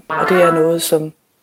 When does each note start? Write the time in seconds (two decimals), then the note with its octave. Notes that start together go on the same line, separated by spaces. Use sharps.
0.10 D#3
0.18 D3
0.26 F4
0.34 F#4
0.43 E4